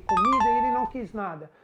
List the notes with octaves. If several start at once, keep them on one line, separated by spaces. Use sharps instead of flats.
A5
D#6
D6
C6
A5